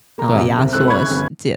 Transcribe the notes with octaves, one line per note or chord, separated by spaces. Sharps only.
A#3 A#5
C3
C2 C3 C4
G#1 A4 E6 F#6
B5 C#6 G#6
G1 C#4